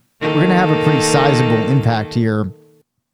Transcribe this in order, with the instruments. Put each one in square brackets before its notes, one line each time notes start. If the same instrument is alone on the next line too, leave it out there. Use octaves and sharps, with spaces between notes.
[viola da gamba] D#3 A#3 A4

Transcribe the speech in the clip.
we're to have a pretty sizable impact here.